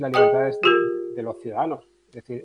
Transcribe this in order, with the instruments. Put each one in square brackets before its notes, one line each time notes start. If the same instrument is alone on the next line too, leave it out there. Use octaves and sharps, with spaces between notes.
[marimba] G#4 D#5 G5 D#6
F4 G4 A#4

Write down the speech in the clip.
las libertades de, de, de, los ciudadanos. Es decir,